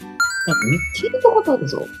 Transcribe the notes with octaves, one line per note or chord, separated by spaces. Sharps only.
F6
G6
G6
F6
C#7